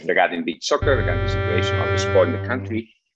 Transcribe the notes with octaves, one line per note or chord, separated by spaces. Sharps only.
F#1 F#2 A2 G3
G2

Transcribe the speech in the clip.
regarding beach soccer, regarding the situation of the sport in the country,